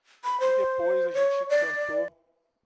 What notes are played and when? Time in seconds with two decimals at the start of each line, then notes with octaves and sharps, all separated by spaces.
0.24 B5
0.40 C5
1.15 C#5
1.50 D5